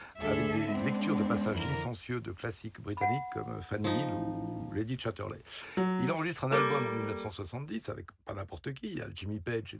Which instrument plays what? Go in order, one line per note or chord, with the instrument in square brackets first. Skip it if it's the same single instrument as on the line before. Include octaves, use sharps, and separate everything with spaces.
[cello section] D2 D4 G#4 A4 E5
G#3 B3 C4 D4
F2 D3 E3 A#4
[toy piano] F#5 B5
[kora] F3 D#4
[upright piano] F#3
[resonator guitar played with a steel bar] G3 A#3 A4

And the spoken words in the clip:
avec des lectures de passages licencieux de classiques britanniques comme Fanny Hill ou Lady Chatterley. Il enregistre un album en 1970 avec pas n'importe qui, il y a Jimmy Page,